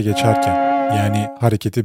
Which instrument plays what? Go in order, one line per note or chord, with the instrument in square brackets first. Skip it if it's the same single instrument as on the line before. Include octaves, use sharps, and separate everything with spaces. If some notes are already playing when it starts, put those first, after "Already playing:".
[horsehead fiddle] C#4 F5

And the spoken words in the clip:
geçerken yani hareketi